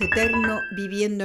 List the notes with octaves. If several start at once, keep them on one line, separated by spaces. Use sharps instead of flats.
E7
G#6
E7
B5
G6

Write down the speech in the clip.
eterno, viviendo